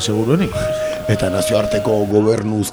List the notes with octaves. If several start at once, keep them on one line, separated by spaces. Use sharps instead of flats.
A#4
A4
D#5
D#5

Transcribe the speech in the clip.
seguruenik. Eta nazioarteko gobernuz